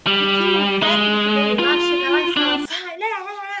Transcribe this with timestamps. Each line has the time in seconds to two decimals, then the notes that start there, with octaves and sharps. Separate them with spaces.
0.07 G3
0.83 G#3
1.59 F4
2.37 D4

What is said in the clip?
e que o técnico dele lá chega lá e fala, vai, né?